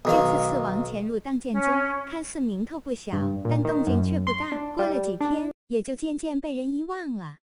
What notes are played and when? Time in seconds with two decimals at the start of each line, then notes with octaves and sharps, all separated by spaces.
0.05 B1 D#3 F5
1.52 C#4
3.13 G2
3.45 A#2
3.65 D#3
3.87 F#2
4.27 C6
4.52 D4
4.79 G3
5.21 D4